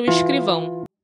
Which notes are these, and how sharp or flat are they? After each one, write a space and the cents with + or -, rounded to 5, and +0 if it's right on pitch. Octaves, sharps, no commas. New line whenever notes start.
E3 +15 F4 +20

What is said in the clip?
o escrivão.